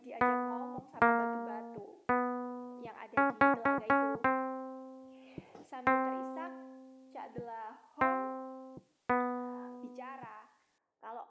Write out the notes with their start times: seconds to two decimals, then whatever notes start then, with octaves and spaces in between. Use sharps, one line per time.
0.21 B3
1.02 A#3
2.09 B3
3.17 C#4
3.41 C#4
3.65 C#4
3.90 C#4
4.24 C4
5.87 C4
8.01 C4
9.10 B3